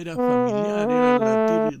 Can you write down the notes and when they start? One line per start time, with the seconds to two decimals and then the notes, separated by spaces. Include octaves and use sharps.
0.16 B3
0.51 G#3
0.86 B3
1.20 A3